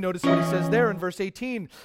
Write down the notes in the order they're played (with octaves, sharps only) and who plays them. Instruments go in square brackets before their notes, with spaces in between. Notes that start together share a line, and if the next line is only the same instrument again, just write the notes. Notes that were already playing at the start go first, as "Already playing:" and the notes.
[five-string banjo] D#3 D#5 [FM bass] E3 [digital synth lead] C#4 [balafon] F4 E5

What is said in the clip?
Notice what he says there in verse 18.